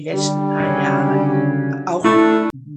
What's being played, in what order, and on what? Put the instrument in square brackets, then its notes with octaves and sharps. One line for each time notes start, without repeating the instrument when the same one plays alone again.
[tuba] D3 [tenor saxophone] G3
[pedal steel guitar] C#3 F#3 C#4
[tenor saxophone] A3 [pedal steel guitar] D4 [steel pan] E4